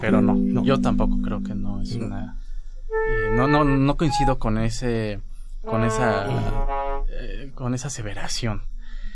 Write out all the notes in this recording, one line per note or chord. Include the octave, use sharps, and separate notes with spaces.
G3 B3
A4
G#5
A3
C#3
C#3